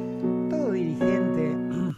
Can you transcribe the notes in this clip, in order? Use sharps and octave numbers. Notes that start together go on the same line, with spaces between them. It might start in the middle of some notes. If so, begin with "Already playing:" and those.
Already playing: B2 F#3 A4
B2 F#3
B2 F#3 C#5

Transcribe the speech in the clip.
todo dirigente,